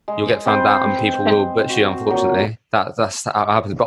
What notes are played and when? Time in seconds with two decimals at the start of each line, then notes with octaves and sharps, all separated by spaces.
0.08 G#3
0.46 C4 B4 C5
1.69 F#4
2.07 A#2 F#3